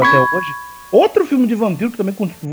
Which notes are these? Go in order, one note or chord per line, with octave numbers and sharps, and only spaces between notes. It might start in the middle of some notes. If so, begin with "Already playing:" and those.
B5 C#6 G#6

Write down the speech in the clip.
até hoje. Outro filme de vampiro que também con-